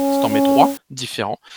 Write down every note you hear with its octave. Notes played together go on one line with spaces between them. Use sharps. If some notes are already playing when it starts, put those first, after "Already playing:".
Already playing: C#4
C#4